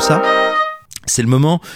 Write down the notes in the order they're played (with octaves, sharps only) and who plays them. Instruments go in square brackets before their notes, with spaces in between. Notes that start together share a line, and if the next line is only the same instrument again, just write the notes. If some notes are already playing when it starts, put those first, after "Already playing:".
Already playing: [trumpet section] G3 C4 D#4 A#4
[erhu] D#5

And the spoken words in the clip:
ça. C'est le moment